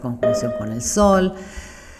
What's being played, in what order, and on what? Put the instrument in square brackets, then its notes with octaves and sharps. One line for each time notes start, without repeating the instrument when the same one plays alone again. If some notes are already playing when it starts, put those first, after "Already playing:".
[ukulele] D#5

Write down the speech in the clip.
conjunción con el Sol.